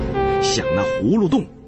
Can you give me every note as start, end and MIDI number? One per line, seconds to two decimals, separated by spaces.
0.15 0.52 67
0.63 0.98 72